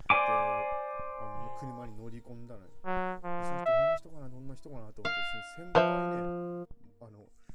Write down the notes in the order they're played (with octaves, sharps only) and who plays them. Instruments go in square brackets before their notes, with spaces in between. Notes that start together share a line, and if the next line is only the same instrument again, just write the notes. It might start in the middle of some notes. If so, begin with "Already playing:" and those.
[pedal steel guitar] C5 D5 G#5 D6
[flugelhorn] F#3
F3
E5
[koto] F5
[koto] F3 [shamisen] B4 C5 E5